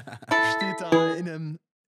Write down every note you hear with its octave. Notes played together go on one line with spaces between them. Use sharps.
E4 A4
B6
E3 G#4